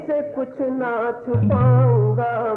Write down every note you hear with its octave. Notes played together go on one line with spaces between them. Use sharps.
A2
G#3
G2
B2